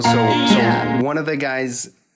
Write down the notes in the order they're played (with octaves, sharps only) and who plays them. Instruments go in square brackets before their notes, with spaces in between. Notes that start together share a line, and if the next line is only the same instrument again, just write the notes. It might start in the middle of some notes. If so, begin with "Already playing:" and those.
[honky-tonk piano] A#2 F5 A#5
G#3